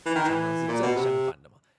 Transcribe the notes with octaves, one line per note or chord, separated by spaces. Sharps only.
E3
D#3
E3
A#2
B2
C3